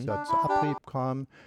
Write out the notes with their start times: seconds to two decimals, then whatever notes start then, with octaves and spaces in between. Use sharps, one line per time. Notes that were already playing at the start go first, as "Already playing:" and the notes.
0.09 D4
0.28 E4
0.48 D4 G4